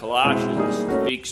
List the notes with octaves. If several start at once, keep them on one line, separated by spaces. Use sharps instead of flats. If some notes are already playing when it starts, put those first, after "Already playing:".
B2 G#3 C4 E4
G3 A#3 D#4 G#4
A3 C#4 F#4 A#4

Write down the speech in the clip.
Colossians speaks